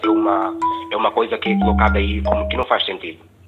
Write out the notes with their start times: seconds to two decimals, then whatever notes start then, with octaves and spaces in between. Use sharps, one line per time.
0.04 E4
0.62 B5
1.46 G3
1.62 D2
1.88 F6
2.25 D#5